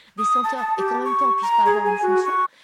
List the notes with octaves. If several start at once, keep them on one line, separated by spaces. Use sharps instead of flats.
D#6
A5
A5
G4
C#6
A#5
G#4
G#5
F#4
C#6